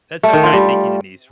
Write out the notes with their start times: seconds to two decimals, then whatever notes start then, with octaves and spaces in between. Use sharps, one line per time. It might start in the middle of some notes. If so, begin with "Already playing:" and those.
0.23 A3
0.33 D#3
0.43 F4
0.53 G3